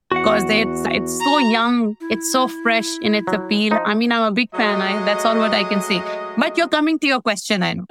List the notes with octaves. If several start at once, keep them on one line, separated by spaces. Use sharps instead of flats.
E2 F#4 F#5
A#5
E4
F#3
F3 D#4
F#3 G#3 A3 D#5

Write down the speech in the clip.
because it's, it's so young. It's so fresh in its appeal. I mean, I'm a big fan. I, that's all what I can say. But you're coming to your question, I know.